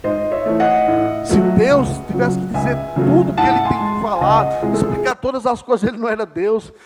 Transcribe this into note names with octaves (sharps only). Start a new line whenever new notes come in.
G#2 C5 D#5
C#5 E5
E3 A3
D#5 F#5
A2
F#3 A3
C#2
C#3 F#3
C#2 E5 G#5
C#3 F#3 A3
A2 F#5 A5
G#5 C6
G#3
G#5
C#2 D#5 F#5
C3 E3 G#3 G#4
A4
G#4